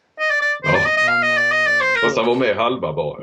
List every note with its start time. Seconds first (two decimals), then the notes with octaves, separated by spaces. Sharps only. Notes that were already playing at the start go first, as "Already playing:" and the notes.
0.19 D#5
0.30 D5
0.41 D5
0.63 C5
0.74 D5
0.86 D#5
0.97 D#5
1.07 F5
1.22 D#5
1.37 D5
1.51 D#5
1.66 D5
1.81 C5
1.95 A#4